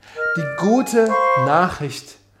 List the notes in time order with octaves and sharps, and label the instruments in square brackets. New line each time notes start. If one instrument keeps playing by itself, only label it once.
[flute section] A#4 D#5 F6
D5
G#5
C5 F5 B5 C#6